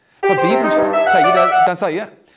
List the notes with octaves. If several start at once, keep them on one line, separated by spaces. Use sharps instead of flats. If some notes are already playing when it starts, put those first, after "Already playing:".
G4
C5
C3
D#4
G2
E5
F#5
D5
E5
F#5